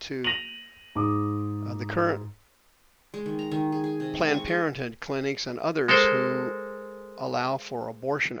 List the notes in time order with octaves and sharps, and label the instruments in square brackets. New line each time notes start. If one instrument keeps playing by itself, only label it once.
[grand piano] A#6 D#7 F7 F#7
G#2 D6 D#6
[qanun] G#3
D#3
A#5
D#3
G#4
G#4
C3
G#3
C#6
G#4
[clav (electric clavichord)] G#3 A4 A#4 C5